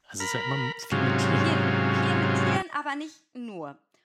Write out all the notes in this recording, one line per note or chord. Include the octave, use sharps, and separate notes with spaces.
A#4 B5
G#2 C3 F#3 C#4 F4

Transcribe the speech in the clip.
Also es ist ja immer viel mit Tieren. Viel, viel mit Tieren, aber nicht nur.